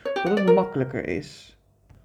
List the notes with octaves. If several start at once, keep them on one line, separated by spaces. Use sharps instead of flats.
C#5
G4
F#5
D5
A#4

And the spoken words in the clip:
dat het makkelijker is.